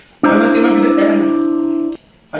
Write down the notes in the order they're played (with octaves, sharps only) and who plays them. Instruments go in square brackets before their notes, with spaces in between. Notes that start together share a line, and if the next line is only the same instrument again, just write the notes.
[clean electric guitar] D4 E4 C5 A#5